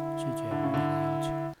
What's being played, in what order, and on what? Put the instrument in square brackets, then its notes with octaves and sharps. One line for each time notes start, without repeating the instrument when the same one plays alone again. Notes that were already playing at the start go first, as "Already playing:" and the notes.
Already playing: [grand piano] D3 [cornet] E4
[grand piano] D3
C#3
D3